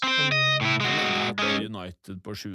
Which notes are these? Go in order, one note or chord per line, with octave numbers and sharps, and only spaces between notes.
C4 C5
D#5
A2 E4
G#3 F#4
G#3 C#4